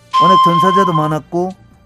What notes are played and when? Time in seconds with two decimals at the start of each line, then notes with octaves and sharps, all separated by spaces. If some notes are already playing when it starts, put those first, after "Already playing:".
0.14 C6